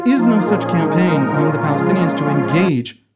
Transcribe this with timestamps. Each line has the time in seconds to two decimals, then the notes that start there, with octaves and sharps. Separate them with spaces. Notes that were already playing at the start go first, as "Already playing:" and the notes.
Already playing: F4
0.16 F3 A#3 D#4
0.46 A#2 F3 C#4 G#4
0.76 D#3 G#3 D#4 A#4
1.06 A#2 F3 G#3 D#4
1.35 A#2 A#3 C#4 F4
1.65 C#3 F3 G#3
1.95 A#2 G#3 C#4 F4
2.24 F3 G#3 C#4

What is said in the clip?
is no such campaign among the Palestinians to engage